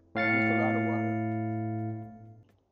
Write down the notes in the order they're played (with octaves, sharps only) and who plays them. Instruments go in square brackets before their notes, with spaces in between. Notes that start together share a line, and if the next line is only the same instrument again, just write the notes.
[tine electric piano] A2 F5 A6 C#7